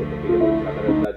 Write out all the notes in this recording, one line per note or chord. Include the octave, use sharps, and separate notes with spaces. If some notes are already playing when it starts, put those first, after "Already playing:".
Already playing: D2 D3 F3 A3
F4
E4
D#4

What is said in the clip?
Eu tentei demonstrar através do dado